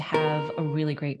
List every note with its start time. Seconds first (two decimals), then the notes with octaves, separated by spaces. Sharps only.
0.14 A#4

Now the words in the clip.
have a really great